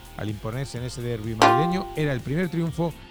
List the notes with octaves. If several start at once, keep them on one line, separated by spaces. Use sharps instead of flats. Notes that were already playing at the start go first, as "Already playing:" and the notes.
F4 G4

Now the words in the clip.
al imponerse en ese derby madrileño. Era el primer triunfo